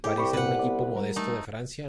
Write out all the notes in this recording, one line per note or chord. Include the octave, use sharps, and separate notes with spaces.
A2 G4 G#4
C2 G5 B5 C#6
G#2 C3 B4 F#5
B3 D5
G3 A#4
A3 D#4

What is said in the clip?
París era un equipo modesto de Francia,